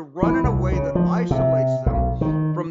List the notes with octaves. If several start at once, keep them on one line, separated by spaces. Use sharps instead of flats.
E3
C2
C#3
F3
C3
B1
D#3